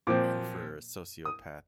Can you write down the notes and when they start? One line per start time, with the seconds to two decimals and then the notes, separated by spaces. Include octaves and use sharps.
0.07 A#2 F3 C4 D6
1.25 D#6